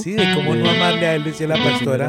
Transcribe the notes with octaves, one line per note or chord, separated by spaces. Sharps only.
F#3
A3
A3
B3